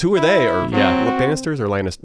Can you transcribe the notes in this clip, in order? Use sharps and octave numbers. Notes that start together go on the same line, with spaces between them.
E4
F#3 C4
F#4